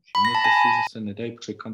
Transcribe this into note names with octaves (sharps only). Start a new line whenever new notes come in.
B5
A#6
A5
G#5